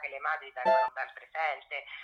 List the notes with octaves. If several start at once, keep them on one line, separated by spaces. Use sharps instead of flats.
C5 E5 F5 A5